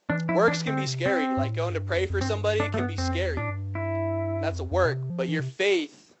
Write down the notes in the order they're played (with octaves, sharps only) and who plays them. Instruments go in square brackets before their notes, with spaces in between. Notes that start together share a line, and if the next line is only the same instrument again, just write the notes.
[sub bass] E3 [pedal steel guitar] D4
[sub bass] F3 [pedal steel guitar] E4
[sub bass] E3 [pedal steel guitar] D4
[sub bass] D3 [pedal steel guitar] C4
[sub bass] C3
[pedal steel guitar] C4
[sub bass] G2
A2
G2
F2
F2
[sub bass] G2 [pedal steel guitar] C4
[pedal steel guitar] D4
A3
B3
[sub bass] F2 [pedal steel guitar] C4
[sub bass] E2
[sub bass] A2 [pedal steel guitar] D4
[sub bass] G2
[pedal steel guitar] E4
[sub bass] F2
F2
B2
C3
F3
E3
C3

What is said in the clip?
works can be scary. Like going to pray for somebody can be scary. And that's a work, but your faith